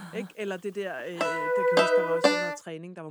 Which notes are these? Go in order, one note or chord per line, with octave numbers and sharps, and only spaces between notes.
B4 E5
D#4 E5
D4 D5